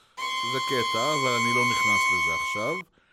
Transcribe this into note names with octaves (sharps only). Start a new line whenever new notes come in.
C6 C#6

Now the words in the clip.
שזה קטע, אבל אני לא נכנס לזה עכשיו.